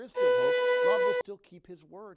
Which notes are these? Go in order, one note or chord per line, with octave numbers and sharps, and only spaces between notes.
B4